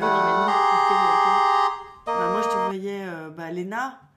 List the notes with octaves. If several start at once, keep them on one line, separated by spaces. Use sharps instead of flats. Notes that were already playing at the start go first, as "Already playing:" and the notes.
G3 A3 F#5
G4 G#4 A#5 C6
A#3 D#5